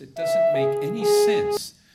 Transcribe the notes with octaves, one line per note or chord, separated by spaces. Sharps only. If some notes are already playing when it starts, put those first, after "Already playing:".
E5
G#4
G#4